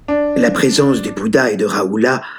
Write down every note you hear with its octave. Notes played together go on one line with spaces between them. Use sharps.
D4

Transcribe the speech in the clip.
La présence du Bouddha et de Raoula